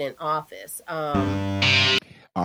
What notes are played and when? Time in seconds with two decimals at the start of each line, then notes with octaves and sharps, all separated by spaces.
1.15 G2
1.62 C3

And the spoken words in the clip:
in office. Um All